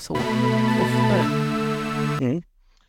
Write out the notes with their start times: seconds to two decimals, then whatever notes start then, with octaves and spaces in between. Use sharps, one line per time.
0.14 B2 A3 B5
0.68 A5
1.21 D3 A3 E6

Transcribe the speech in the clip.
så oftare. Mm.